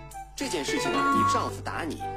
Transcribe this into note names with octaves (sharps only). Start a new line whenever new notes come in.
A4
B4
F4
C#4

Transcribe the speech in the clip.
这件事情啊，你丈夫打你，